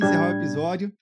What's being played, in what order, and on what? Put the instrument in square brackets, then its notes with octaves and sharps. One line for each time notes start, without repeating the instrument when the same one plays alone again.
[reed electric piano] A2 G3 D4 G#6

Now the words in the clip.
encerrar o episódio.